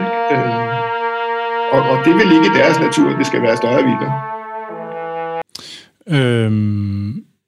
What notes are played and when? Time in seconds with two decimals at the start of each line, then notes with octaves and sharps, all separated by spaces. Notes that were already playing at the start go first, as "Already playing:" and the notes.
Already playing: A#3
2.98 A3
4.70 E3